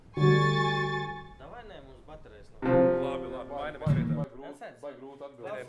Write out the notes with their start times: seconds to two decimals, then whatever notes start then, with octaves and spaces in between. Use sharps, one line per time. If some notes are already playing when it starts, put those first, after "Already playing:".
0.17 D3 G3 F#4 G#5 C#6 A6
2.62 C3 F3
3.86 D#3 E3 A#3